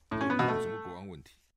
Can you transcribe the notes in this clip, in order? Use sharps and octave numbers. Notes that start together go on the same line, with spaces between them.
A2
C#4
B3
B2
A3